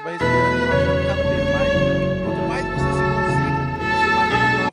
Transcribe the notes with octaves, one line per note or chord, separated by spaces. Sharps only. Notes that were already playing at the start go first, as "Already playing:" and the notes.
Already playing: A4
E2 B2 A3 E4 B4
E1 E2 C#3 F#3 C#4 C#5
F#1 E2 C#3 G#3 D4
F#2 C#3 E3
F#1 F#2 E3 A4
D2 C#3 F#3 C#4 F#4
E2 C#3 E3
A2 F#3 B3 A4
B1 B2 G#3 D4 A4